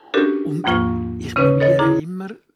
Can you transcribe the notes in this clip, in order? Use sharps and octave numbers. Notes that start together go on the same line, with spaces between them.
C#4 D4 F#4 G4 A4 A#4
D#2 G#2 F3 A#3 F4 C#6
C#3 C#4 D#4 B4 C#5
A4 C#5 D#5 A6
D3 D#4 E4 G#4 A#5 D6